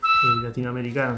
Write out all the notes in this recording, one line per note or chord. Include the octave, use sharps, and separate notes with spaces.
E6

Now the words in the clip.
eh, latinoamericanos.